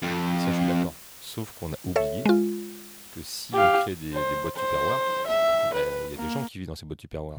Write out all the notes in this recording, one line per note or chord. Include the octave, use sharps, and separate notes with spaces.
F2
A4 C#5 E5
G#3 F4
G4 F5
C5
C5
E5
B4
A#3